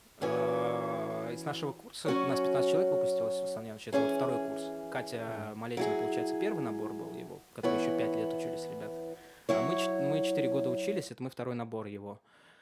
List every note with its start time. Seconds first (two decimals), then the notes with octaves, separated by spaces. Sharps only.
0.22 E3 C#4 F#4
2.06 F#3 C#4 F#4 C#5
3.93 E3 C#4 G#4
5.77 F#3 E4 G#4
7.63 E3 B3 E4 C#5
9.49 F#3 E4 C#5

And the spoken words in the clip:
А, Из нашего курса, нас 15 человек выпустилось, Сан Яныч, это вот второй курс. Катя Малетина, получается, первый набор был его, который еще 5 лет учились ребята. А мы, мы 4 года учились, это мы второй набор его.